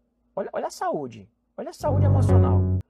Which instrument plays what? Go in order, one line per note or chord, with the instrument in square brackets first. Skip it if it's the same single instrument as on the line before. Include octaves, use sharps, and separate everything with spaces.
[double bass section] G1 G2 C#3
[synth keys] F#2